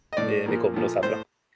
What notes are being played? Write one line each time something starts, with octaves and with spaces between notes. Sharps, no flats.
D#5
A2 A3 D5
A#2 F3 A#3
A#2 F3 A3
A2 A3 C5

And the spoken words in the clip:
Vi, vi kommer oss herfra.